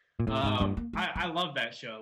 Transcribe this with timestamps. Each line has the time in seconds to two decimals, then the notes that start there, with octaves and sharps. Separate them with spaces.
0.20 A#2
0.27 A2 B3
0.44 G#2 B3
0.60 G2 B3
0.77 A#3
0.93 G#3
1.16 G3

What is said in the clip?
Um, I, I love that show.